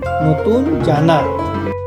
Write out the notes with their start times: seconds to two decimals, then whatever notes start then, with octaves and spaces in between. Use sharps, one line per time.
0.06 F5
0.21 C3
0.38 A#4
0.54 D#4
0.66 D#3
0.80 C#2
0.94 C#4
1.08 B4
1.24 A3
1.39 E4
1.54 G3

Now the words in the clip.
নতুন জানা।